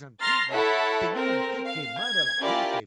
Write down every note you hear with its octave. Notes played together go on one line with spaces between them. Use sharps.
A#5 C6 F6 A6 A#6 C7
E4 A4 C#5 E5 F#5 A5
C4 A#4
F5
G#6
C#4 E4 F4 G4 A#4 D5